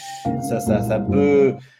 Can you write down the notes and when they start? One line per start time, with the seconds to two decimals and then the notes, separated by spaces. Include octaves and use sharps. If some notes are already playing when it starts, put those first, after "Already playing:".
Already playing: G5
0.25 C#2 C3 D#3 A#3 F5
0.66 C2 A#2 G#3
1.07 G#2 G3 C4